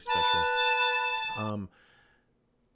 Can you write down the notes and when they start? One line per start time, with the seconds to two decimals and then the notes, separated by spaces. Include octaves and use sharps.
0.08 B4 A5